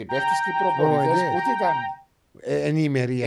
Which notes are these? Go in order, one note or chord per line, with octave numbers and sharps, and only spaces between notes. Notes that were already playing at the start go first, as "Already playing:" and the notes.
G5 A#5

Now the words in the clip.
οι παίχτες και οι προπονητές. προπονητές ούτε ήταν Ε, Εν η ημερία.